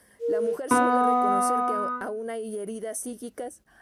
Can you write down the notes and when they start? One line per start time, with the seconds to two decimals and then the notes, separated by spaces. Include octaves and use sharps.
0.21 A#4
0.71 B3 F#5 D#6